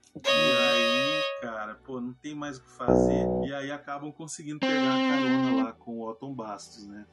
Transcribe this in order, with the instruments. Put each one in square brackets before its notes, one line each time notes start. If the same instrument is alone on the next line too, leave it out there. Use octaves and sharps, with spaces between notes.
[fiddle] C#5 D#5
[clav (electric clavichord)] B1
[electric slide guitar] C4